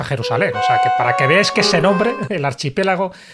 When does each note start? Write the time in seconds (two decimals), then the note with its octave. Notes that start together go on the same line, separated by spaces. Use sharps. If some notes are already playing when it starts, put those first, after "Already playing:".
0.21 B4
0.53 C5 F#5
1.02 C#5
1.56 G#3 G4
1.87 C5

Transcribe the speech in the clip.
a Jerusalén. O sea, que para que veáis que ese nombre, el archipiélago